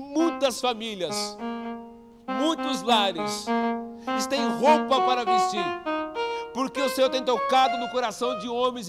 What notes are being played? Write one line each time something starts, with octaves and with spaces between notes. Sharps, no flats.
C4
G#3
A#3
C4
C4
A#3
G#3
A#3
C4
A#3
A#3
F#4
F#4
F4
D#4
A#4
C5
D#4
C#5
F5
D#5